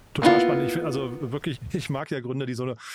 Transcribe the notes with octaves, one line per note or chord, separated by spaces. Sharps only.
A#3 B3 E4 F4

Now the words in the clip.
Total spannend. Ich finde also wirklich, ich mag ja Gründer, die so eine, äh,